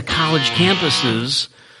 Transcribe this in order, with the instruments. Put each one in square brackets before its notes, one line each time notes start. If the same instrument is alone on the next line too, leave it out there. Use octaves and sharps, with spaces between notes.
[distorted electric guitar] F4 A#4
A2
F#3 B3